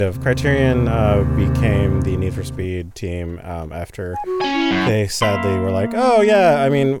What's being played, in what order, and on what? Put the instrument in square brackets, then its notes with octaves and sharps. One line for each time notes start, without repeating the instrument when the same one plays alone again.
[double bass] D#2 C3
[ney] G#5
F#4
[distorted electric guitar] C#4 G#5
[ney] E4
[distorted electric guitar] F#2
[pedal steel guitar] A#3 E5 F5 B5 C6